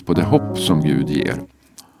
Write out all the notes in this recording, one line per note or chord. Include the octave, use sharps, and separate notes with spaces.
G#2
C#4
F#3
D#3
F#3
F#3
C#4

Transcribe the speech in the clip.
på det hopp som Gud ger.